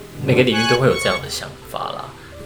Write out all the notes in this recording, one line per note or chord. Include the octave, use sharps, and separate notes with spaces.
G2 B2 D3
G#5 C#6 F#6
C#6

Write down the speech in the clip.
每个领域都会有这样的想法啦。